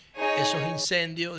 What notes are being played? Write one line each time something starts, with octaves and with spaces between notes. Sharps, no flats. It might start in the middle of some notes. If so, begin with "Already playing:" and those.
D#4 G#4 C#5 G#5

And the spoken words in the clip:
esos incendios